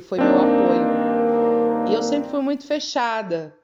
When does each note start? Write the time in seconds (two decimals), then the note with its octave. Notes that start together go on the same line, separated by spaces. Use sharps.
0.18 G2 D#3 A#3 C4 D4 D#4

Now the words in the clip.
foi meu apoio. E eu sempre fui muito fechada,